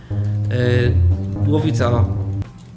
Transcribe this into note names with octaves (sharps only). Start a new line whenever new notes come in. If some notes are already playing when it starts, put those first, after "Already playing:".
G#2
G#2
G2
F2
G2
G#2
A#2
G2
F2
G2
G2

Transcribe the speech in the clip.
yy, głowica